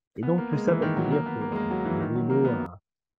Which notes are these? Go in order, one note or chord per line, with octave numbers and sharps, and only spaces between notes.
B3
A#3
G#3
E3
D#3
F#3
B3
A#3
B3
A#3
G#3
A#3
F#3
E3
D#3
F#3
A#3
B3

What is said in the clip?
Et donc, tout ça pour te dire que voilà, le, vélo a.